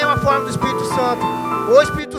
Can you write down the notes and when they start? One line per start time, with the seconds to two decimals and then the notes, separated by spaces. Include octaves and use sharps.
0.02 B2 D6 F#6
0.31 A3 C6 E6
0.61 F#3 B5 D6
0.91 B1 A5 C6
1.21 B2 A5 C6
1.44 D6
1.51 A3 C6 E6
1.81 D6 F#6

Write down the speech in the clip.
é uma forma do Espírito Santo. O Espírito